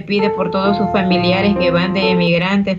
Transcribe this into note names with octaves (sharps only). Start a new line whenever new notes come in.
A4
F4
F3
C4
A4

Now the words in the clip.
pide por todos sus familiares que van de emigrantes,